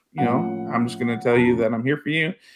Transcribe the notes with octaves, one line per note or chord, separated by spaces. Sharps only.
A2 F3 A#3 C#4 F#5
A#5
F2 C#3 F3 A5